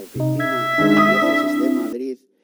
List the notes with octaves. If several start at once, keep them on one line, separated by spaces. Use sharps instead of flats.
C3 D#4
E5 G#6
D#3 G#3 D4
D#6
C4 D4 E4